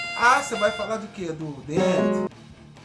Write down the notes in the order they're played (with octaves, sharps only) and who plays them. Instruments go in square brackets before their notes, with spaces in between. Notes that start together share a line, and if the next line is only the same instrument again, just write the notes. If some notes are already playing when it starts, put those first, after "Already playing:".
Already playing: [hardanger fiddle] F5
F5
[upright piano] F#3 [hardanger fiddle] C#5
[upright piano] G#3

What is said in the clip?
Ah, você vai falar do que? Do The End?